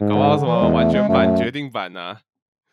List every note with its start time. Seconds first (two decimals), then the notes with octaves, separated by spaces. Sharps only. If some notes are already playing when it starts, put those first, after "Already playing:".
Already playing: G#2
0.14 D3
0.30 D3
0.46 E3
0.56 F#3
0.61 E2 G#3
0.78 A3
0.93 G#3
1.09 F#2 A3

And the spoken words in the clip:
搞不好什么完全版、决定版啊。